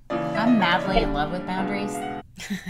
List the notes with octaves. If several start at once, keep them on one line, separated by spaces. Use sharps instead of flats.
D#2 C#3 E3 D5
E5
D#5
C#5
D5
D#2 D3 G3
C#2 B2 G#3 B3 D4
F5
F#5